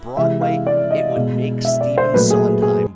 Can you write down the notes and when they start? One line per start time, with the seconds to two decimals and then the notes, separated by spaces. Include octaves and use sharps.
0.17 C3 E3 G#3 E5
0.41 F5
0.67 D5
0.91 D#5
1.15 B2 G#3
1.65 E5
1.81 D5
1.98 C5
2.13 A#2 F#3 A3 B4
2.30 G#4
2.62 G#4